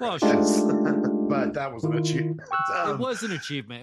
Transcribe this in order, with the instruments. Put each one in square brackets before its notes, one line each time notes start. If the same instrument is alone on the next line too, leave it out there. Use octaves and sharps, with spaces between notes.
[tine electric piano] G#3 A3 D4 D#4 F4 G4
D#3 E4 F4
G5 C#6 E6 F#6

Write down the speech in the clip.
Well, guess. but that was an achievement. Um, it was an achievement.